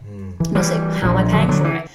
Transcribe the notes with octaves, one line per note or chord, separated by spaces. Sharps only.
E3
E3 G3
A#1 A#2
D3 F#3
D3 F#3
E3